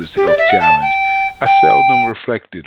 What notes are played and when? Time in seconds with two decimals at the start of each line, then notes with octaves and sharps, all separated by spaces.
0.17 G4
0.27 D5
0.39 E5
0.49 F#5
0.60 A5
0.82 G5
1.46 G5